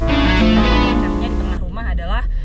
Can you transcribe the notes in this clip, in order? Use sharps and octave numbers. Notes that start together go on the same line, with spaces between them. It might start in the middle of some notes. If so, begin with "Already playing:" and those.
Already playing: A2
C#3 D4
A2 F#3
F3 A3
G#3
B3
D4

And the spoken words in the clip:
Karena sebenarnya memang konsepnya di tengah rumah adalah